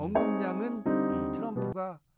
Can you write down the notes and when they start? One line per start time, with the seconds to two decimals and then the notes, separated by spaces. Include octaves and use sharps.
0.15 G#3 C4 D#4 G#4 C#5
0.85 D3 G3 C4 D#4
1.56 B2 G3 B3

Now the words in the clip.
언급량은 음. 트럼프가